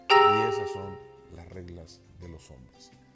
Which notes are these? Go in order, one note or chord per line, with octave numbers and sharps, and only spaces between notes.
G4 G#4 G5 A#5 E6 A#6